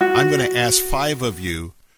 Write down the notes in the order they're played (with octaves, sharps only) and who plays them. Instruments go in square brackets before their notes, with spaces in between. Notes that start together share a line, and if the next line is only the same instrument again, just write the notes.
[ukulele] F#4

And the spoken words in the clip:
I'm going to ask five of you